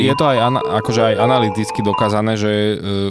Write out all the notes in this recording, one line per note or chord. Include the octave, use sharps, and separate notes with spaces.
B5
A#5
B5
A4
C#4
B4
G#5
A#5
A#5
A5
B5